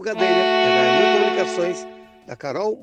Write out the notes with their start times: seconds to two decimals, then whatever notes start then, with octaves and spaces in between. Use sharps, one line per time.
0.15 A3 F#4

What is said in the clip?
Gadelha, da HM1 Comunicações, da Carol